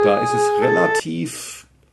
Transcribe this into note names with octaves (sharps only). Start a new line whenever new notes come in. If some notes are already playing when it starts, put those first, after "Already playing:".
Already playing: G#4
A4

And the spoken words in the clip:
Da ist es relativ,